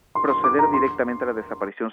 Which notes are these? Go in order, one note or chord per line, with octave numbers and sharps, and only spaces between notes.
C6
C6
D6
A#5
C6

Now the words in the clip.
proceder directamente a la desaparición,